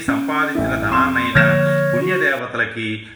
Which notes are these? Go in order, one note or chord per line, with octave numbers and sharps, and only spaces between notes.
C#4
A1 E4
F2 C6 E7
D3 F3 A#3 C#5 F6 A#6 E7
F#4